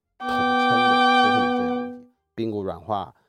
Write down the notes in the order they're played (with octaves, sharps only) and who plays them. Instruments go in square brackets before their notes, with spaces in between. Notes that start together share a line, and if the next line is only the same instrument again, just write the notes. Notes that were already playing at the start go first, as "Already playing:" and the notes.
[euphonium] B3 [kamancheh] G5 D6